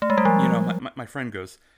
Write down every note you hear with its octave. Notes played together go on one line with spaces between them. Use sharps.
A3
G#3
G3
F3